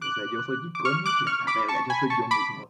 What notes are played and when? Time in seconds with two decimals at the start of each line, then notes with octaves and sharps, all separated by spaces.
0.01 D6 F#6
0.75 D6
0.85 C#6 F6
1.06 D6 F#6
1.27 C#6 F6
1.47 B5 D6
1.68 A5 C#6
1.90 G#5 B5
2.10 A5 C#6
2.31 B5 D6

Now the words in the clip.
O sea, yo soy icónico y a la verga, yo soy yo mismo.